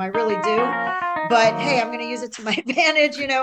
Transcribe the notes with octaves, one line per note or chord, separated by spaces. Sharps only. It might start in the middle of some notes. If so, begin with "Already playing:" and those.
D#4
D#4
F4
F3 A#3 C#4 F#4
A#4
F#4
F4
D#4
D#4
D#3 F#3 A#3